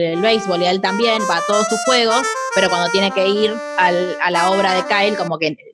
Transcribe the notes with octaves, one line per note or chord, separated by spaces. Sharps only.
G4
A#4
D5
C5
D5
E5
F5
E5
A#4
A4
C5
A#4
A#4
A#4
C4
D4
E4
E4
C4
E4
D4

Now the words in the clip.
el béisbol y a él también, va a todos sus juegos, pero cuando tiene que ir al- a la obra de Kyle, como que